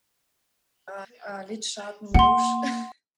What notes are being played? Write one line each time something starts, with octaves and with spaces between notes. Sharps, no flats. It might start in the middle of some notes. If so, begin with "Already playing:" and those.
A#3 F#5 C6